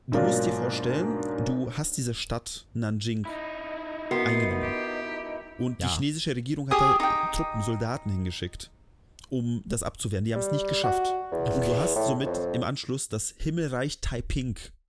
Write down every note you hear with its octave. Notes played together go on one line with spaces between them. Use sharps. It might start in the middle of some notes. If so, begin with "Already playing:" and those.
G#2 B2 F#3 A#3 D4 F4
D#4 E4
B3 F#4 A#4 C6
G4
G4 G#4 G#5 D#6
D#4 G5
G3
F#4
E2
A2
F2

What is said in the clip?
Du musst dir vorstellen, du hast diese Stadt Nanjing eingenommen. Und ja. die chinesische Regierung hat da Truppen, Soldaten hingeschickt, um das abzuwehren. Die haben es nicht geschafft. Okay. Und du hast somit im Anschluss das Himmelreich Taiping